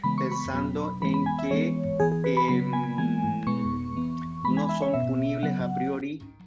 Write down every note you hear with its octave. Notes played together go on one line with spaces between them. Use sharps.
C#3 E3 G#3 B3 B5
C#6
B5
B2 F#3 B3
E3 G#3 B3 B5
B5
G#5
E5
E3 G#3 B3 C#5
E3 B3 G#4
G#4
B4
B5
C#3 F#3 B3 B5
G#5
E3 G#3 B3 G#5
B2 G#3 B3 C#6
E3 B3
E3 G#3 B3 B5
G#5
E5
C#5
B2 B3 E5
C#3 F#3 B3 F#5